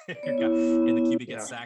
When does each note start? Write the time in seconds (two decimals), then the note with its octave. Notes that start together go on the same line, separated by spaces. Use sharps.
0.15 D5
0.23 B3 C#5
0.38 E4
0.53 B3
0.67 E4
0.82 B3
0.97 E4